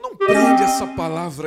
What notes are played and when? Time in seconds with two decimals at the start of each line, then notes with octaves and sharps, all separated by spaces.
0.20 G4
0.27 D#5
0.34 C#4
0.41 C4